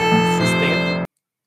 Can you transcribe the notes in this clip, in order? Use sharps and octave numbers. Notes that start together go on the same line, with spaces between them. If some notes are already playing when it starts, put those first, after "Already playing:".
Already playing: F1 A4
F2
C3 C5
G3